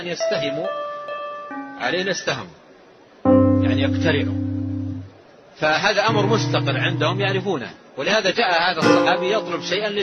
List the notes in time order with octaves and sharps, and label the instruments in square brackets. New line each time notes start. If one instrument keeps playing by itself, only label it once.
[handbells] E5
D5
D5
C#4
A6
[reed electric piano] G2 C4 D4
[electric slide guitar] B2 D3 E4 A#4
[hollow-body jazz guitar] F3 D4 F4 G#4 B4 C5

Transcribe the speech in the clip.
أن يستهموا عليه لاستهموا يعني يقترعوا. فهذا أمر مستقر عندهم يعرفونه ولهذا جاء هذا الصحابي يطلب شيئا